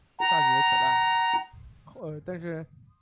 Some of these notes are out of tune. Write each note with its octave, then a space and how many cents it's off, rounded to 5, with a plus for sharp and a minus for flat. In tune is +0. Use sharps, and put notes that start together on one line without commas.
F#5 +30 A#5 +0